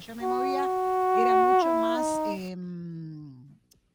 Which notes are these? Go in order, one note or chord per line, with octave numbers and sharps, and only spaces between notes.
F#4
E4
D#4